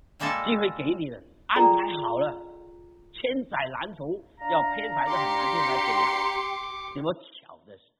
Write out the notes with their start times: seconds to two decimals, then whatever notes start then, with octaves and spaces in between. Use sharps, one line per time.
0.20 A#2 G3 G#3 A#3 A4 A5
1.56 F4 G#4 A4 D5 G5 A#5
4.40 D4 F5 A#5
5.07 G4 C6 D6 C#7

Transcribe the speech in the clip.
机会给你了，安排好了，千载难逢，要编排都很难编排这样，怎么巧的？